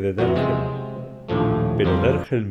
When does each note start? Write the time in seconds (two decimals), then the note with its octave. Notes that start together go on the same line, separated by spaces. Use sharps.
0.18 F2 E3 F#3 F#4
0.36 C3 G#3 C4
1.29 A#1 D#2 A2 F3 A3
1.84 F2 F3 G3 A#4 C5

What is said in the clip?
de Dernhelm. Pero Dernhelm